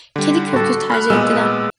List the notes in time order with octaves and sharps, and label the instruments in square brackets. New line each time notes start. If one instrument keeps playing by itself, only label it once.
[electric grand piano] D3 G3
[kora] F#4 A4
[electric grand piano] B5 F6 F#6
[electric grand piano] A#2 B3 E6 [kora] G#3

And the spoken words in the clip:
kedi kürkü tercih ettiler.